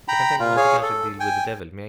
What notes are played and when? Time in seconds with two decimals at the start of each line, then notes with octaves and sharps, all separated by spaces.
0.08 G5 A#5 B5
0.39 A#2 F4
0.57 G#4 C#5 F5 G#5
0.83 A4
1.20 G5 G#5